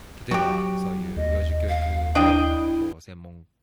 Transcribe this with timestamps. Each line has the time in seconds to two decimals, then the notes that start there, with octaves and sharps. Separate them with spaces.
0.31 F#3 F#4 G4
1.17 D#2 D#5
1.69 F5
2.15 D4 E4 D#5 G5